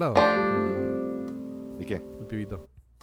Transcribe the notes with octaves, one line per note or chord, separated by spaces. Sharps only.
F3 A3 D4 G4 C5
G3
A3
A3
C4